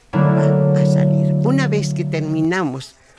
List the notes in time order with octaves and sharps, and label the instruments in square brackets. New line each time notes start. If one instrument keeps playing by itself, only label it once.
[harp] D3 F#3 A3 A#3 D4 E4